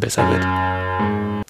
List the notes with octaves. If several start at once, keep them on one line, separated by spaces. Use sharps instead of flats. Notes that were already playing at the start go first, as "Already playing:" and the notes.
F#2
G#2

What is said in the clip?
besser wird.